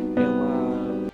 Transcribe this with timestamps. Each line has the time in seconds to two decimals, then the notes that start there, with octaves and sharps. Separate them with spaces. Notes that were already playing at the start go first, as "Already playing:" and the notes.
Already playing: G3 B3 C4 D#4 F#4
0.17 G3 B3
0.53 C4 D#4 F#4
0.89 G3